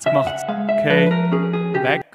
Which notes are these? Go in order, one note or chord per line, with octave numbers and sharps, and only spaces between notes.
C#3 E5
F#5
G#3 F5
E5
F3 B4
B4
A#4
C#4 G#4
G#4
C#3 G4